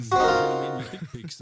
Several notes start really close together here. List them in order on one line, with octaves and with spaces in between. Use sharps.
F#4 C4 D#4 A#4 F4